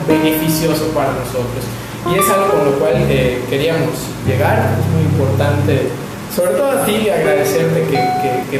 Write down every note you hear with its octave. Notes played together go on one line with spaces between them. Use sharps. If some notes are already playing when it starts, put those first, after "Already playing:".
D#4
F4
D6
G#4
C#2
G2 C3 E4 F#4 G4 C#5
G4
F#5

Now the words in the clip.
beneficioso para nosotros. Y es algo con lo cual eh, queríamos llegar, es muy importante sobre todo a ti agradecerte que, que,